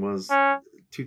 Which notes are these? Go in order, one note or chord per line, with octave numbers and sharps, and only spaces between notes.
C#4